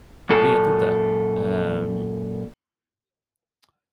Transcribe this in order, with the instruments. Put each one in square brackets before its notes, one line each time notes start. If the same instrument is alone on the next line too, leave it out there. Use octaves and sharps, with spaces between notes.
[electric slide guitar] F#2 A#2 A4 A5